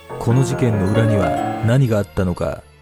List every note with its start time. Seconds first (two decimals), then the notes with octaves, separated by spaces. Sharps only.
0.10 F1
0.30 F3
0.51 D#2
0.73 C#3
0.94 A#1 C#5
1.09 D#5
1.15 A#1
1.22 F5
1.37 A2 F#5